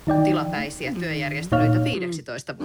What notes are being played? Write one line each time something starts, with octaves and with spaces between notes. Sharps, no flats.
D#3 D#4 D5 G5
A#2 D#4 C#5 F5 F6